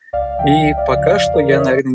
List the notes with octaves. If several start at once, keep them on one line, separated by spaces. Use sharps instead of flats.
C#2 D5 F5
C#3 F3 E5 G5
C#2
D5 F5
C#3 F3 D5 F5
D5 F5
E2 D5 F5
A#4 D5
C#3 E3
C#5 E5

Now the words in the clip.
и пока что я, наверное,